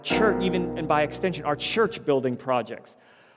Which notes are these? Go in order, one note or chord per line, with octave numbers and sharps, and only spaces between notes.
B1 B2 D#3 F3 F5